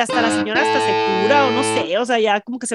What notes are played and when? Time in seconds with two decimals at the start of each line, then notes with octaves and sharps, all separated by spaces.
0.10 D#4 C5
0.56 E4 A4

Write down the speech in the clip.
hasta la señora hasta se cura o no sé, o sea, ya como que se